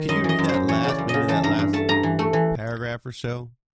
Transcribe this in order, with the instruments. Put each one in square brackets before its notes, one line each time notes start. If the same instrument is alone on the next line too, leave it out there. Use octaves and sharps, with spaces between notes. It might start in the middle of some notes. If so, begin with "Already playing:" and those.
Already playing: [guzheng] D#3
F#2 D#5
E3 D#5
F#2
C5
F#2
E3 C#5
C#3 D5
F#2
C#3 D#5
E3 A5
G2 A#5
G2
A3 A5
G2 A#5
E3
A3
E3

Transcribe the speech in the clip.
Could you read that last, maybe that last paragraph or so?